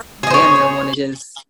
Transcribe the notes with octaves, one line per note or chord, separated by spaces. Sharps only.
G#4 C5 C#5 D#5